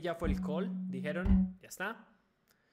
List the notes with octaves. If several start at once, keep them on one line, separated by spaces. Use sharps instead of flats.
F#3
F#3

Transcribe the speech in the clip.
ya fue el call. Dijeron, ya está.